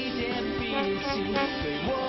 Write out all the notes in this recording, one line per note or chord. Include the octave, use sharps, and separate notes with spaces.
C#4
C#4
C#4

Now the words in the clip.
点脾气，对我